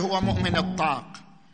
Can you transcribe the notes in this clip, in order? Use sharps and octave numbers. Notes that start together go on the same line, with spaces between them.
A#2
F#2
A#2
G2
F#3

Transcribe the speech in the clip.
هو مؤمن الطاق.